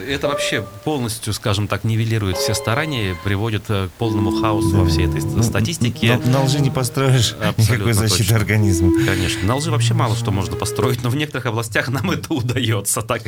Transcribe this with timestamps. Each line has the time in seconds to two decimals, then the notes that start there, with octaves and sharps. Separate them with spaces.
0.25 D5
2.33 G3 G#4 C#5 F#5 A5 C6
4.00 G2 A3 E4
4.31 D#2
4.67 D2 D3
5.95 D#3
8.56 E4
8.98 B6
9.60 A#2
10.35 G#4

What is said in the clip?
Это вообще полностью, скажем так, нивелирует все старания, приводит э, к полному хаосу да. во всей этой ну, статистике. На, на лжи не построишь Абсолютно никакой защиты точно. организма. Конечно. На лжи вообще мало что можно построить, но в некоторых областях нам это удается, так